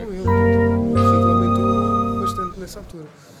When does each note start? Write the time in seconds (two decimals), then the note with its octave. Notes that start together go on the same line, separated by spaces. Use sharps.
0.25 F#2 C3 G3 A#3 A#4 B5
0.95 G2 C5 D#6